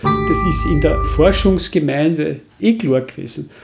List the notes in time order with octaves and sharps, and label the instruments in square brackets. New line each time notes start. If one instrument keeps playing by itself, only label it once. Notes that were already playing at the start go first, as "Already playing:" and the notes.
[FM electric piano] G#1 D2 G4 D6 B6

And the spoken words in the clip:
das ist in der Forschungsgemeinde eh klar gewesen.